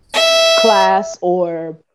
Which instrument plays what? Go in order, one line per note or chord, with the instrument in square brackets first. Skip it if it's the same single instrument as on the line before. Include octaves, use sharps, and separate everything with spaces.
[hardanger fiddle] E5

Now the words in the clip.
class or